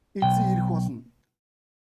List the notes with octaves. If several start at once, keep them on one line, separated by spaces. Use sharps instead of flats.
B1 G5